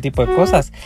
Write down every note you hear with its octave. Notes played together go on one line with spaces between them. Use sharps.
F#4